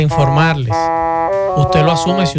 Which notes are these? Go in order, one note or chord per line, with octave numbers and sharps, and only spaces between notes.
E3
E3
G3
F#3
F#3
E3
C#3